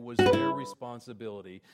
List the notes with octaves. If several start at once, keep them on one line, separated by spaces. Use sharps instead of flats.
F#4
B4
E4